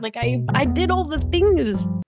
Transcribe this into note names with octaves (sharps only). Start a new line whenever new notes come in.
B2
B2 D3 F3 G#3
E2 A3 B3
B1 E2
G2 F3 G3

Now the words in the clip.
like I I did all the things.